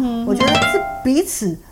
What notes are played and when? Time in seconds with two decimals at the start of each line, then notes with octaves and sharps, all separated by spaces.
0.40 C6
0.47 G5
0.55 E5
0.62 F5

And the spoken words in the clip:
我觉得是彼此。